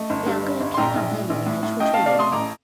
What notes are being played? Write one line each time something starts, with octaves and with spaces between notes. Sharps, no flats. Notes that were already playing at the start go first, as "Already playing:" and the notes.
Already playing: A3 D#5
G1
G2
G1
G1
C6
A#1 G5 A#5
A#1
A2
A#1
A2
A2
A3 D#5 G5
F5 A5
A3
D5 F5
A3 C6 D#6
A1 A#5 D6